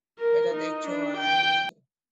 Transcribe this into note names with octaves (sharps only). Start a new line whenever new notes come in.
A#4
D#4
D4
G5